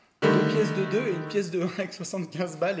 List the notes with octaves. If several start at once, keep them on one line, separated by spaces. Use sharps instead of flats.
D3 D#3 G3 A3